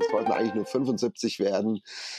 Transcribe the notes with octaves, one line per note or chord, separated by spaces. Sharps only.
A#4
A4
F4
G5
C5